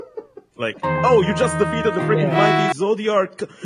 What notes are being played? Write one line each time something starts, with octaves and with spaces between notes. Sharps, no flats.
E2 D#3 C5 A#5
D#4
D#3 F4 G4
E4 F#4